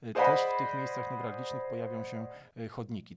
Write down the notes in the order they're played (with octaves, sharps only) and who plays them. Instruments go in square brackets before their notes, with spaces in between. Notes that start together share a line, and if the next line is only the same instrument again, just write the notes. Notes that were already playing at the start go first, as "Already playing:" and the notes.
[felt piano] G#4 C5 D5 D#5 F#5 B5